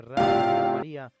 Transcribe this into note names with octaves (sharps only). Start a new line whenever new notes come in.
A2 C3 F4 G4 D5 F5